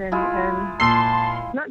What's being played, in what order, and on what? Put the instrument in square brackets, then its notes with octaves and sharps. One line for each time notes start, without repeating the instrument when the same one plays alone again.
[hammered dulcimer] G#3 E4 F4
[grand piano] A#2 E6 C7 [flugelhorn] A5 [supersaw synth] C6